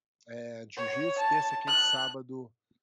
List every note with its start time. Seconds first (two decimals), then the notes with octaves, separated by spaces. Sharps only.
0.77 C#5
1.18 A5
1.68 F#6